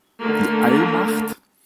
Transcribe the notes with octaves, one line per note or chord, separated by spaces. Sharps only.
D3 A3 A#3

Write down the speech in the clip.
die Allmacht